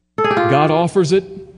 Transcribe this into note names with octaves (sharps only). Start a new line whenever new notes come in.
A4
G#4
G4
F4